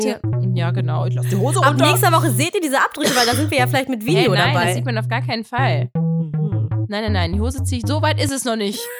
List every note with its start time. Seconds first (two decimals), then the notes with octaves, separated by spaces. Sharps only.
0.24 A2
0.33 B2
3.32 G#2
3.58 B2
4.08 D#3
4.27 C#3
4.45 B2
4.64 B2
5.58 B2
5.95 E3
6.34 D#3
6.52 A2
6.71 A2
7.08 F#2
7.33 E2
7.58 F#2
7.84 G#2